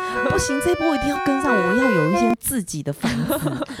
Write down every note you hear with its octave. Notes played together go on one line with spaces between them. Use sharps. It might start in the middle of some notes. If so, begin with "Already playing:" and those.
Already playing: F#4
B4
D5
G5
F#4
B4
C5
F4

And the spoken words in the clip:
不行，这一波一定要跟上，我要有一间自己的房子。